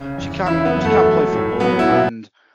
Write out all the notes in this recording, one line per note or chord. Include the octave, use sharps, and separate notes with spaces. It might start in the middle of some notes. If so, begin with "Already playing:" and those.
Already playing: C#3
E2
C#3 E4
B3
F#2
A3
F#3
A2
F#3 B3
E4
B2